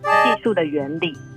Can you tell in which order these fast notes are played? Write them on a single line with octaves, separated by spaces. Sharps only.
D5 G#4 A5 D#5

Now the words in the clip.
技术的原理，